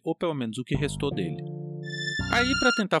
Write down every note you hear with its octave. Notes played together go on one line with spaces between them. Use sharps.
G1
D3 F3
A6
B1 F#2 F6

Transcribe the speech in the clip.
ou pelo menos o que restou dele. Aí, para tentar